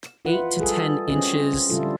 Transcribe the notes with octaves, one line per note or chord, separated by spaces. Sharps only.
E4 F4 B4 F#5
G3 G#4 A4
C4 C#4 F#4 G#4 D#5
D3 G3 E4 F4 A4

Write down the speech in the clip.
8 to 10 inches